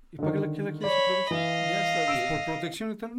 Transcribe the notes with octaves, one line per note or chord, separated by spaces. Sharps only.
D3 D#3
C#5 D5 B5
E3 D#5 F5
E6 D7 E7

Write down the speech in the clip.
¿Y para qué la, qué la quieres otra vez? Ya está Pues bien. por protección y tal.